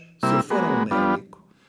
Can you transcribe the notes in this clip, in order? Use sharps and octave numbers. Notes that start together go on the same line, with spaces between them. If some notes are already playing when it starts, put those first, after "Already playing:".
C3 G3 A#3 E4 E6
G#3 A#3 B3 F#4
G3 B3 D4 F4